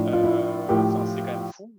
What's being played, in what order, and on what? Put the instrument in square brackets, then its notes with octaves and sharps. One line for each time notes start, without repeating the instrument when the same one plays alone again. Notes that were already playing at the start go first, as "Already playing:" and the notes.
Already playing: [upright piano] A2 F3 D4
F4
E4
A2 F3 G4